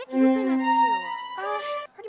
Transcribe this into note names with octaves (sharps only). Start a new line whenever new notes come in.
C4
A#5
B5
D5